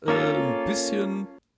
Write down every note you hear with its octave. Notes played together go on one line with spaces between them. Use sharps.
A#3 C#4 F4 A4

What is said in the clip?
äh, ein bisschen